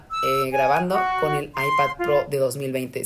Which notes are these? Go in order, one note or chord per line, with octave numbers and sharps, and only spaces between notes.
E6
G#5
F#4
C6
F4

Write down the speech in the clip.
eh, grabando con el iPad Pro de 2020.